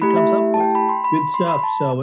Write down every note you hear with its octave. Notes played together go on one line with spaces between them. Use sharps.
A3 E4 G4 B5
E5
A5
G5
B5
C6
B5
C6
B5
A5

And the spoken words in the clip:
he comes up with. Good stuff. So